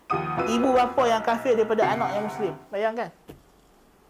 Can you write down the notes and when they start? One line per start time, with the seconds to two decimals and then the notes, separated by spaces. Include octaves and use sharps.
0.10 D#2 F3 G4 F#5 D#6 D#7
0.37 F2 F4 F#4 B4 E6 D#7
0.98 B1
1.82 G1 C3 F#5 C7